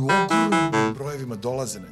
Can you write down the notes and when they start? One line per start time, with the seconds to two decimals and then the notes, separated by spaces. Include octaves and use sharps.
0.09 G3
0.30 E3
0.52 E3
0.73 A2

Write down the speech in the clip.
u ogromnim brojevima dolaze na